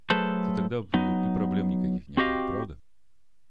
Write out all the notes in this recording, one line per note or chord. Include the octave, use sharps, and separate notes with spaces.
F#3 A3 G#4 A4 B4 C5
F#3 B3 D#4
C4 F#4 G4 D#5 F5